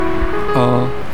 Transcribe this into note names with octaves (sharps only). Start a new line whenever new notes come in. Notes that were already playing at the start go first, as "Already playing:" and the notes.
Already playing: E4 F#4
G#4
G#4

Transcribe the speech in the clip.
a